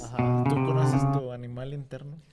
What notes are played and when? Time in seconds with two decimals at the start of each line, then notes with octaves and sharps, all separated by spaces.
0.19 B2
0.46 C#3
0.57 C3
0.82 D3
0.93 C#3